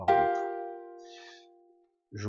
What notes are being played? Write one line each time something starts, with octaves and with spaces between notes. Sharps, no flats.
F4 G4 A#4 F5